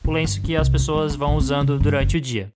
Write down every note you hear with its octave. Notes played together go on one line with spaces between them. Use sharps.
A#2
G1
D4
C2
F4
G3
D4
A#1
C4
C#3
G2
F#1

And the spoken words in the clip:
o lenço que as pessoas vão usando durante o dia.